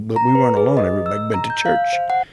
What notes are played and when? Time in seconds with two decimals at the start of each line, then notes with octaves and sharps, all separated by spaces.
0.16 A#5
0.35 B4
0.57 G#4
0.77 D#5
1.06 E6
1.34 A#5
1.50 G6
1.66 F5
1.93 C5
2.10 F#5